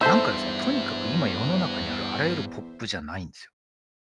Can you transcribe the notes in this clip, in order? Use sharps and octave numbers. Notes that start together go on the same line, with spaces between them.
E2 G2 D#4 A4 C5 E5